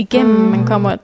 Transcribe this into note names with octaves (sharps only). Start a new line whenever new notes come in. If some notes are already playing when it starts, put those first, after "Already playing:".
A3
B2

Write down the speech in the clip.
igennem. Man kommer